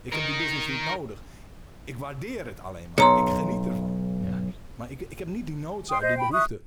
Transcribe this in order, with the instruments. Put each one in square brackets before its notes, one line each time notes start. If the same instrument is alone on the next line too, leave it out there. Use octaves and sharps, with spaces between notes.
[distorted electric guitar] D#4 A#4
[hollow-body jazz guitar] B1 [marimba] C#5 A#5 C6
[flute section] G5 C6 D#6
C5 D#5 G6
G5 B5
E5 C#6 D#6 F#6